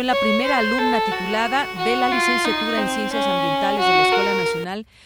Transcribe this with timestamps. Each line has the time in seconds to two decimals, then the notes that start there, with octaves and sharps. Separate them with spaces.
0.11 C#5
0.45 C5
0.78 A4
1.12 F#4
1.78 F#4
2.12 F4
2.45 D#4
2.78 C4
3.12 C#4
3.79 F#4
4.12 A#4